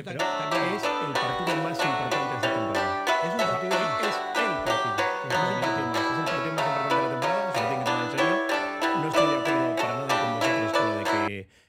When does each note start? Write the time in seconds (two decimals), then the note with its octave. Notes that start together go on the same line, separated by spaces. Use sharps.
0.19 F#3 A3 D4
0.51 F#3 C#4 E4 G4
0.83 B3 D4 A4
1.15 G3 B3 D4 F#4
1.47 C#3 F#3 B3 E4
1.79 F#3 A3 D4 F#4
2.11 G3 D4 F#4 B4
2.43 E3 G3 C#4
2.75 G3 D4 G4
3.07 B3 F#4 B4 E5
3.39 C#4 F#4 A4 E5
3.71 F#3 A3 D4 F#4
4.03 D3 G3 B3 F#4
4.35 A3 D4 G4 B4
4.66 F#3 C#4 G4
4.98 F#3 B3 F#4 C#5
5.30 B2 F#3 B3
5.62 F#3 B3 E4
5.94 B2 G3 C#4 E4
6.26 E3 A3 C#4
6.58 C#3 F#3 A3
6.90 B3 E4 B4 D5
7.22 C#3 F#3 C#4
7.54 C#3 G3 B3
7.86 E3 B3 D4
8.18 B3 E4 G4 C#5
8.49 G3 D4 A4
8.82 G3 B3 E4
9.13 B3 E4 G4 D5
9.45 E3 B3 E4
9.77 C#4 F#4 A4
10.09 C#3 G3 D4 G4
10.41 E3 A3 C#4 E4
10.73 C#4 E4 B4 D5
11.05 B2 F#3 B3 E4